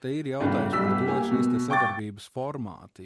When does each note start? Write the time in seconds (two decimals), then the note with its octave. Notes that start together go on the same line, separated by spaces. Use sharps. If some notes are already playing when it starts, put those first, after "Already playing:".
0.40 G1 G2 C#3
0.72 B1 G3 E6 B6
0.87 G1
1.06 A#3 G4 G#5
1.31 B2
1.70 G5 C#6 D6 A6